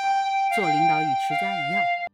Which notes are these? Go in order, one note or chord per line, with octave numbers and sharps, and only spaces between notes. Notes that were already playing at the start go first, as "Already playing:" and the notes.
Already playing: G5
F5
G5
F5